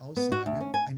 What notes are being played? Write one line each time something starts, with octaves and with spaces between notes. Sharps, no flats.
B3
F#4
D2
C#4
G#5